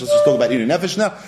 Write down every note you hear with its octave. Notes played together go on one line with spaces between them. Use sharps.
D5